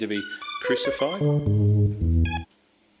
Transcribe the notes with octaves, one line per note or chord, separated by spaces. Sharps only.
F#6
D6
B4
C#5
C6
D3
G#2
E2
G#5